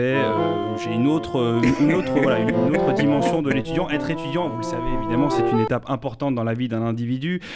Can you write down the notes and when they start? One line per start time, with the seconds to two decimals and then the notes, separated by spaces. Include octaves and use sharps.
0.12 A2 E4
0.35 E3 F4
0.58 A2
0.82 E3
1.05 A2
1.30 E3
1.53 A#2 E4
1.76 F3 D4
2.00 C3 C4
2.23 F3 A3
2.46 A2 F3
2.71 F3 G3
2.93 A2 A3
3.05 A3
3.17 F3 A#3
3.41 A2
3.64 E3
3.88 C3 D4
4.11 E3 E4
4.35 A2
4.58 F3
4.81 C3
5.05 E3
5.29 A#2 G4
5.53 A4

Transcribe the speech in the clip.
Euh, j'ai une autre, une autre, voilà, une, autre dimension de l'étudiant. Être étudiant, vous le savez évidemment, c'est une étape importante dans la vie d'un individu.